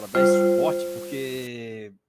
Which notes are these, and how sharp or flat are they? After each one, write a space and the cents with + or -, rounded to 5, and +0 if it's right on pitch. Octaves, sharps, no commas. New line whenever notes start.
G3 +0 F4 +0 C5 +0